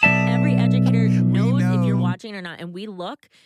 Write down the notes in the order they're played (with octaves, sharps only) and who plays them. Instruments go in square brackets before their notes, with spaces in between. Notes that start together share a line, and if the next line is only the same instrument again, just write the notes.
[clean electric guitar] B1 G#3 D5 E5 A5